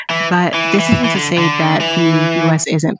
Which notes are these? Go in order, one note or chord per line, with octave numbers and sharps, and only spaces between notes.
E3
E3
E3
E3
D3
D3
E3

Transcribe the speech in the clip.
But this isn't to say that the US isn't